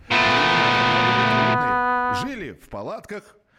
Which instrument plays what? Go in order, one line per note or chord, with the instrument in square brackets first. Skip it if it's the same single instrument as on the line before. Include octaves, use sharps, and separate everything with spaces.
[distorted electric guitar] A#2 A3 [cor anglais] B3